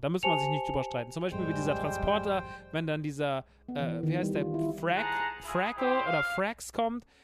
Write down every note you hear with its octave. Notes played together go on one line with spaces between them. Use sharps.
G4 C5 G#5 A5 C#7 F7
A1 F#2 G3 G#3 C5 G5
B3
E3
D#3
G3
F4
E4
G#4 C5 F#5 A5 A#5
E4 F4 G#4
E4 G4 C5
F5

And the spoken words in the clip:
Da muss man sich nicht drüber streiten. Zum Beispiel wie dieser Transporter, wenn dann dieser, äh, wie heißt der, Frack, Frackle oder Frax kommt,